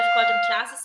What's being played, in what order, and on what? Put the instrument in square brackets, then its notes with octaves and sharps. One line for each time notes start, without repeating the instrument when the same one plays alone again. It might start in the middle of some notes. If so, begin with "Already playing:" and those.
Already playing: [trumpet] F5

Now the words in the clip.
I've called them classes,